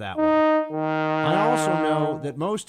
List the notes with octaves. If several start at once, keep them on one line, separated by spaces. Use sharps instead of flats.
D#4
D#3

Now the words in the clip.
that one. I also know that most